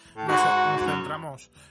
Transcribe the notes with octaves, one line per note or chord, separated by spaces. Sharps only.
A2
G#2 F#4
G#2
F#2